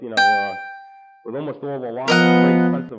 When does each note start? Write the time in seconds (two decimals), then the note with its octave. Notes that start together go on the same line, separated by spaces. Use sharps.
0.17 G5
2.08 F3 B3 A#4 D#5 F#5